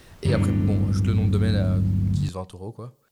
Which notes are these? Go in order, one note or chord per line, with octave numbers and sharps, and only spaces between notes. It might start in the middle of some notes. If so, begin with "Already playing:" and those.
D1 G1 A2 D3